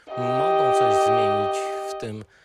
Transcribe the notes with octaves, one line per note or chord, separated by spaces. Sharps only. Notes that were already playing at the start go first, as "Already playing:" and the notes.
G4 D#5